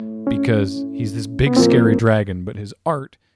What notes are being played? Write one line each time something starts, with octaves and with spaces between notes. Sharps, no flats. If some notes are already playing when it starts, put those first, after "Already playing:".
Already playing: A2
C#4
B3
A#2 F3 A#3 C4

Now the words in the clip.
because he's this big, scary dragon, but his art